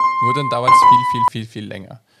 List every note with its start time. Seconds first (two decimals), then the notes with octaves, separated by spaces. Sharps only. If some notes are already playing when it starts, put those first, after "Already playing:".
Already playing: C6
0.68 C6
0.82 B5